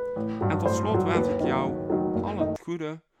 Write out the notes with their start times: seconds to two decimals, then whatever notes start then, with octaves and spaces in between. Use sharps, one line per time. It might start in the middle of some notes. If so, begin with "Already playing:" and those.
Already playing: B4
0.16 A1
0.41 G2 F#3
0.66 A1 C5
0.90 G2 F#3
1.15 D#2 B4
1.40 D#3 F#3
1.65 D#2
1.90 D#3 F#3
2.15 F#1
2.40 D#3 A3 D#4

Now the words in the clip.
En tot slot wens ik jou al het goede